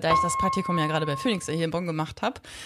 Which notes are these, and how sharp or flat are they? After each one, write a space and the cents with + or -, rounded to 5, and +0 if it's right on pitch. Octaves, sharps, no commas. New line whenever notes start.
C6 +45